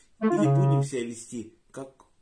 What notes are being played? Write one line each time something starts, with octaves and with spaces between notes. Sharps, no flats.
A3
F4
G#3
C#3